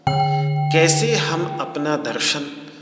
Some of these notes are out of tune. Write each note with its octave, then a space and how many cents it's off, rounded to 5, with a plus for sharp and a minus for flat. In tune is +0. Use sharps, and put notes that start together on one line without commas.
D3 +0 G5 -10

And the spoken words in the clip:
कैसे हम अपना दर्शन